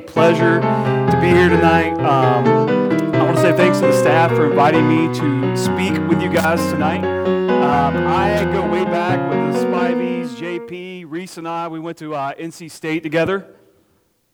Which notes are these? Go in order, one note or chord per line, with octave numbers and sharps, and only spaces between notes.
C3 A3 A4
C3 A3 A4
G#3 A3 A4
C3 G4
F2 G#4
F2
A4
E3 G#4
E3
C3
C3 G#4
D#3 A3 A4
G3 B3 B4
D#3 E4 E5
C3 E4 E5
C3 D#4 D#5
G3 D4 D5
B2 C4 C5
B2
B2 A#3 A#4
F#3
B2 B3 B4
B2
B2
F#3
F#2
D#3
F#2
F#2
D#3 C4 C5
F#2
F#3 C#4 C#5
F#3
G#3 B3 B4
E2
F3
E2
F3
G#3
F3
C#3
F#3 A#3 A#4
B3
B3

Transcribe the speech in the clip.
pleasure to be here tonight. Um, I want to say thanks to the staff for inviting me to speak with you guys tonight. Um, I go way back with the Spiveys, JP, Reese, and I. We went to uh, NC State together.